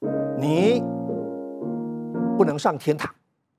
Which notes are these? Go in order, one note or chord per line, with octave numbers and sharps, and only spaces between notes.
C#3 G#3 D#4 A#4 D#5
A#2 F3 A#3 C#4 F4
G#3 C#4 F4 A#4
D#3 A#3 F4
F3 A#3 C#4 F4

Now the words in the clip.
：‘你不能上天堂，